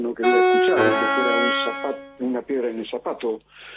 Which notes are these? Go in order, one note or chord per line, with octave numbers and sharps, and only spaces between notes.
F#4
A2
C#4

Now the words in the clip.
no quería escuchar, que fuera un zapato, una piedra en el zapato.